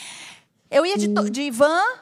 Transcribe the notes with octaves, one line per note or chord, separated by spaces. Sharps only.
G#3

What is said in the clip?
Eu ia de, de van